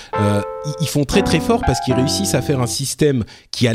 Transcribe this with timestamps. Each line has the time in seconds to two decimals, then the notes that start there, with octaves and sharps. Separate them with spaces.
0.13 A4 C5 E6
1.12 F2 G3 B3 C#4
1.63 F5 G5 G#5
1.89 F#2 E4 G5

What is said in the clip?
Euh, ils font très très fort parce qu'ils réussissent à faire un système qui a